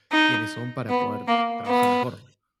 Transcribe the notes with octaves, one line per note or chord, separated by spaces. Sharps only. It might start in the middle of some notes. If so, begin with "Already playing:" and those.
D#4
B3
A#3
B3